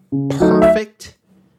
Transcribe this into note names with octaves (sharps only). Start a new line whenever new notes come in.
C#3
F#3 A3 D#4
E5